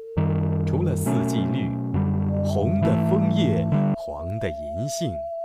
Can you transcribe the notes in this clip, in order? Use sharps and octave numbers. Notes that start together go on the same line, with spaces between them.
F#2 D#3 G3
B2 F#3 A3 C#4
F#2 D3 G3
G#2 E3 A3
D3 G3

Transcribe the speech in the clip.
除了四季绿，红的枫叶，黄的银杏，